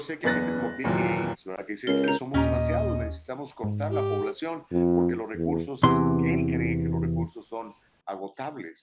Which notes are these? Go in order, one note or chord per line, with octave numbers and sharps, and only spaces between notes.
F#1 E2 B3 F#6 A6 A#6
F#1 D#2 A#2 E3 F#3
C#2 A#4 C7
A#5 G6
D#2 A#2 C#4 G4 D#5 A#5
G#2
G4
F2
E2
E2 C3 E3 C6